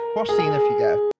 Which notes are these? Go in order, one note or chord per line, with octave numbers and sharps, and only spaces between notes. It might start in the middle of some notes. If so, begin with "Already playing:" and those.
Already playing: A#4
G#4
G#4